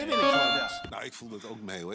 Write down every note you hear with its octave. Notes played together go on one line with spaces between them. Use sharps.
D5
C#4
F5